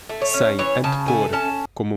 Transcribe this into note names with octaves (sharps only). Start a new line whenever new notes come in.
A3
C#5
C#4
E3 C#5
C#3 A5
A3 G#5
C#4 A5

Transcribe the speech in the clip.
sem antepor, como